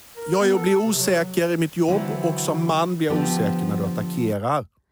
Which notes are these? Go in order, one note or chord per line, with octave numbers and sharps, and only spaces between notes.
A#4
B3
A4
C3
F#3
D3 E3 F#3 C4 E4
D3 F3 B3 C4 D4 G4